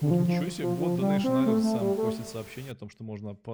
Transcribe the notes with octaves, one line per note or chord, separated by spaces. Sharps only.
D3
F3
F3
F3
F3
G3
C4
A3
A3
G3
A3